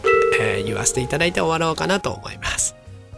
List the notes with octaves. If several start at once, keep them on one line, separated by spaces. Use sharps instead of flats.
G4 A4 A#4 E6 B6 E7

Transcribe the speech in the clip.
えー、言わせていただいて終わろうかなと思います。